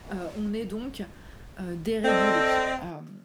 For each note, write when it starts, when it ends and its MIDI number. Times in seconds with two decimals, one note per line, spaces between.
2.05 2.76 60
2.05 2.69 69
2.05 2.73 74
2.05 2.73 75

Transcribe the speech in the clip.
on est donc dérégulé.